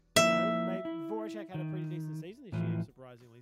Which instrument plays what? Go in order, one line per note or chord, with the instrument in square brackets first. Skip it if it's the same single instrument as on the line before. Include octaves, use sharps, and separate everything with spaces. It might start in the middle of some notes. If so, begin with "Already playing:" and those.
[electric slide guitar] F3 A#3 E4 [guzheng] E5
[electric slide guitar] E4
D#3
A2 E3 F3